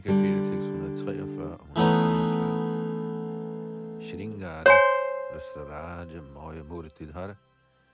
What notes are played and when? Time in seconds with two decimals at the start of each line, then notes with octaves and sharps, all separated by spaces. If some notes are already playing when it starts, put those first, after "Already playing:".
0.08 D3 G3
1.76 E3 A3 B3 C#4 D#4
4.66 C5 C#5 G#5 C6